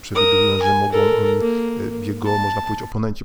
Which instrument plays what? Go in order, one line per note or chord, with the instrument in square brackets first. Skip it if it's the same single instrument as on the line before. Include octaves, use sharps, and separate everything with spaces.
[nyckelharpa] A#4 D#6
G#5
A4 A#4
A#3
A5